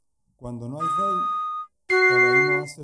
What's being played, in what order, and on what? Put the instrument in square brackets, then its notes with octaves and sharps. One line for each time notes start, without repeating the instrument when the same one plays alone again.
[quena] D#6
[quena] F#4 [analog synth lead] C7